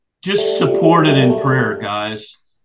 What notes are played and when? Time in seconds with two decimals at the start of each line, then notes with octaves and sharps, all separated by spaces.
0.38 G3 A3
0.61 F3 G3
0.84 F#3 G#3
1.07 G3 A3
1.21 A#3
1.30 G3 A3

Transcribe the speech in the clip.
Just support it in prayer, guys.